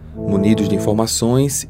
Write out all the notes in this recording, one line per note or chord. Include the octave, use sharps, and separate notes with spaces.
A2 E3 A3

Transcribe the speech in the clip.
munidos de informações